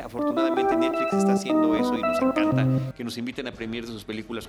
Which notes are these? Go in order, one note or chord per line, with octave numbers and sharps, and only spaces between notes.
D4
E4
G4
E4
E5
G3
D#4
B3
E5
C4
D#4
C3